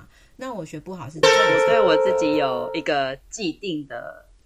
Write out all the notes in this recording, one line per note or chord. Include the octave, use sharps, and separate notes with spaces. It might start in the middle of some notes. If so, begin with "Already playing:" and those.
A4 A#4 C5